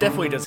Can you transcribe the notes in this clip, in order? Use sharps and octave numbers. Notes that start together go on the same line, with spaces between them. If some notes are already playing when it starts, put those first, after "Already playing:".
C#3
D3
D3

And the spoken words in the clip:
definitely does